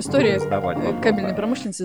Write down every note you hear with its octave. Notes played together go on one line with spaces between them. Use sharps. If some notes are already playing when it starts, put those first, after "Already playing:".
G1 G2 D3
A#4
A#4
F5
F5
G#1 G2 F3 A#3 D#4
F5
D#5
D5
C3 G3